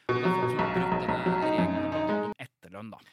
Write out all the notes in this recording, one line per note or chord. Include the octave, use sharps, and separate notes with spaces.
B2
F#3
B2
B1
F#3
B1
B1
F#3
D#4
F#2
D#4
D#4
G#3